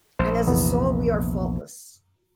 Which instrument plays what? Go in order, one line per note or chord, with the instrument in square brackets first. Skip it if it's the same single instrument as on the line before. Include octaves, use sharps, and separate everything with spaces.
[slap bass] A#1 [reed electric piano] C5
[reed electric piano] E2 C3 B3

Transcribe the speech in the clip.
And as a soul, we are faultless.